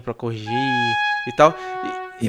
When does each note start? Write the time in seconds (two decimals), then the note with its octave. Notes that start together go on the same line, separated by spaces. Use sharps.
0.47 G#5
1.50 F#4